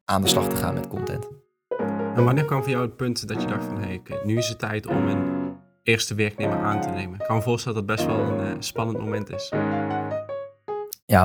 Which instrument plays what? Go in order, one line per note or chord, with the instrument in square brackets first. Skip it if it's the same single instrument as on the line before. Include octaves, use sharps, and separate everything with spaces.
[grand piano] C#3 F#3 A#3 [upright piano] F#4
[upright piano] G#4
F#4
F#4
G#4
B4
[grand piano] G#2 F3 G#3 C#4 F4 [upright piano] A#4
[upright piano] A#4
B4
A#4
G#4
[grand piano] B2 F#3 A#3 D#4
[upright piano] C#5
D#5
[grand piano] F#2 C#3 F#3 B3 F4
[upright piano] C#5
[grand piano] C#3 F3 G#3 D#4 [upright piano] D#5
[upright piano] F#5
F5
D#5
[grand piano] F#2 D#3 A#3 F4 [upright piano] D#5
[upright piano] C#5
B4
C#5
A#4
B4
A#4
B4
C#5
[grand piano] G#2 D#3 G#3 C#4 [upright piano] D#5
[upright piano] F5
F#5
D#5
C#5
G#4